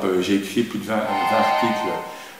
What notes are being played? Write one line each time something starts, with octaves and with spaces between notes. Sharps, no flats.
D#5 F#5 G5 A5 A#5 C6